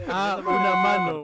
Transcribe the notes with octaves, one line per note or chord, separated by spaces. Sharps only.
F#5 C6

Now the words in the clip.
Ah, una mano.